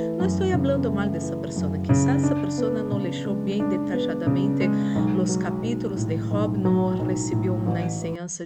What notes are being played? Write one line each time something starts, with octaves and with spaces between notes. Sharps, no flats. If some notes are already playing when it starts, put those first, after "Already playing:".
Already playing: E3 A3
F#2
C#3
A3
E3
F#2
C#3
D4
B3
C#3
G#3
D4
B3
C#3
G#3
B1
F#3
B1
A2
B1
F#3
B1
A2
A1
E3